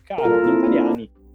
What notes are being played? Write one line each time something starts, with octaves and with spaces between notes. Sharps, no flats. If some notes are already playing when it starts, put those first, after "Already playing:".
A#4
A#2 G3 A#3 F4 A4
C4 E4
A#3 D4